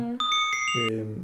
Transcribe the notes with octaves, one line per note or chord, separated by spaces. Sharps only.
D#6
C#7
C7
F7